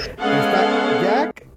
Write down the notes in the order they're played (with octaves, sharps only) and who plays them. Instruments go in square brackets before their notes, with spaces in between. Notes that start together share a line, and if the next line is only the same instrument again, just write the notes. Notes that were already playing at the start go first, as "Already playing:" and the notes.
[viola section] G#3 B3 C#4 A4 F5 F#5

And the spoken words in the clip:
Está Jack.